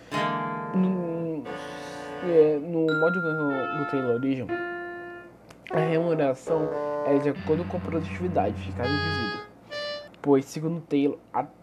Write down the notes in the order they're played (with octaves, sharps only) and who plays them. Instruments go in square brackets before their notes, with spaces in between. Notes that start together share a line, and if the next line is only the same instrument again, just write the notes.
[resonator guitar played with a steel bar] D3 E3 G#3 A#3
[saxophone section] F2 D3 F3 B3 C#5
[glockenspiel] F6
[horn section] F4 A4
[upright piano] F4
[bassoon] F#4
C3
C#2
D3
[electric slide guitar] F#2 G3
[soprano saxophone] G#4
D5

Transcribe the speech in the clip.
No, é, no modo do Taylorismo, a remuneração é de acordo com a produtividade de cada indivíduo, pois, segundo Taylor, a,